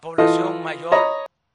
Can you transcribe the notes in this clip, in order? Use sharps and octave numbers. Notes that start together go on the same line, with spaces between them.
E3 F4 A4 D#5
C#5 D#5 A#5 B5